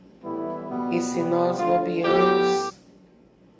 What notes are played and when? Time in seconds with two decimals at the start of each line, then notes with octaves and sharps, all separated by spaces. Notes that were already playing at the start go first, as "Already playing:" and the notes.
0.23 A2 E3 G3 B3 E4
0.68 B2 G3 B3
1.14 C3 G3 B3
1.58 D3 F3 A3 F4
2.03 A2 G3 B3 G4